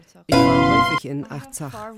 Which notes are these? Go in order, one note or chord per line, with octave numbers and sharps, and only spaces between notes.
F#1 B2 C#4 E4 B4 F5 C6